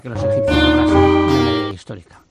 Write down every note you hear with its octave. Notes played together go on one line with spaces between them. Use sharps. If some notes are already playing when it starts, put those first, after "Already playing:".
G#2 C#5
D#2 D4 D#4 F4
F2 G3 G4
A#3 A#4